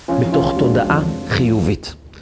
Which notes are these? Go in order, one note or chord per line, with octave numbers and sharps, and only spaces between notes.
F3 C#4 F4
F2
C#4 F4
F1
G#3 D4 F#4
F3
F2
F1
G#3
F3